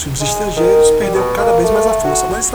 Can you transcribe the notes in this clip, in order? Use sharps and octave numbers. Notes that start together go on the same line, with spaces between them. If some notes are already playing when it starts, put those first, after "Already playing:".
G#3
D#3
G3
B2
A#3
A3
F#4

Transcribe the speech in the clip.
filmes estrangeiros perdeu cada vez mais a força, mas isso